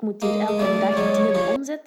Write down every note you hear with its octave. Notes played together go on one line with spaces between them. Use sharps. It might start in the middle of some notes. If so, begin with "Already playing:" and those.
G#3 A#3
G#3
G3 A3 D5
F#3 G#3 C#5
F3 G3